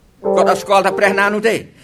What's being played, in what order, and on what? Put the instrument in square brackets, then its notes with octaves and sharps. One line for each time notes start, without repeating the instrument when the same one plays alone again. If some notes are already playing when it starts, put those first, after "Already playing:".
[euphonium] G3 [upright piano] A4 C5
[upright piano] G4 A#4
G4 A#4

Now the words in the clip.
គាត់អត់ស្គាល់ថាព្រះណានោះទេ